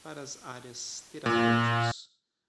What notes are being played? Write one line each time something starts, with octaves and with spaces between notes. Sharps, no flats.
A#2